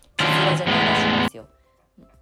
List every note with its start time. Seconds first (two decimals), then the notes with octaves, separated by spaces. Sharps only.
0.20 D#3 F3 F#3 C#4 D4 F4
0.67 E2 A2 G#3 A3 B3